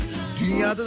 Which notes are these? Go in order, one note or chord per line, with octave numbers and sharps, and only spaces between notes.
F#2
F3 A3 C4 D#4